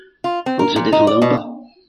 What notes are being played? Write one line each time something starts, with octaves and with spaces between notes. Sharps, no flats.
F4
C4
A#4
A#2
D#4
D5
B2